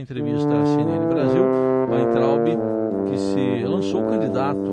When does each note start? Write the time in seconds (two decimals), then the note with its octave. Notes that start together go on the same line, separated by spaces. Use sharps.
0.17 D3
0.85 E3
1.19 C3
1.88 A#2
2.56 A2
2.90 G2
3.58 G2
3.92 A2
4.26 G2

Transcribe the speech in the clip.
entrevista à CNN Brasil, Weintraub, que se lançou candidato